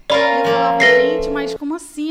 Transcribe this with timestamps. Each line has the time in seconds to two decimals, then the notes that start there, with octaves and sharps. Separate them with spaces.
0.10 C#4 F4 A#4 D5 B5
0.44 F3 A#3
0.80 A3 B4 A#6 C7